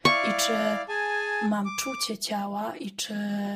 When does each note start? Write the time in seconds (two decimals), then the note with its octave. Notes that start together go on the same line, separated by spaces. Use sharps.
0.05 E4 D5 F5 C#6
0.88 G#4 G#5 A5
1.65 D6